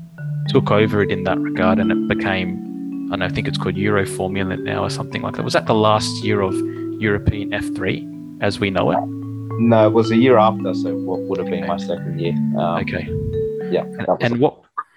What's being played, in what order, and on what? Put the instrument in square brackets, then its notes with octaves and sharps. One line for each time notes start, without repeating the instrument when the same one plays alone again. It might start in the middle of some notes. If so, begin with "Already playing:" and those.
Already playing: [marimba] E3
D3
G3
B3
A4
D4
A3
E4
E4
F#3
C#4
C#4
D3
G3
F#4
F#4
C#4
G4
C#3
B3
E3
A2
B3
F#4
E4
E4
C#3
D4
D4
E3
B3
B3
C#4
A2
A2
A2
E4
E4
G3
C#4
B4
B4
G3
G3
D3
A3
E4
B3
A4
A4
F#3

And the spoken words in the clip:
took over it in that regard and it became and I think it's called Euro Formula now or something like that. Was that the last year of European F3 as we know it? No, it was a year after, so what would have been my second year. Um, okay. Yeah. And, what